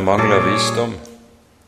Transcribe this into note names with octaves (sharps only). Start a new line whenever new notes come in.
A#2 G3 G#4 A4 C#5 D6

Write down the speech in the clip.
mangler visdom,